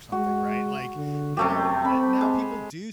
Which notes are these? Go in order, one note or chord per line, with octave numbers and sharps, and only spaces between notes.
G#3 F#4
D3
F#2 C3 A3 G4
C4 B5
G#3